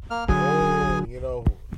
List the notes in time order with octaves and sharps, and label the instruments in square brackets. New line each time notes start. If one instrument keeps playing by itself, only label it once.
[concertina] A#3 F6
[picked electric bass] D3 F#3 [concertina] G#4 G#5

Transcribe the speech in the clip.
oh, you know,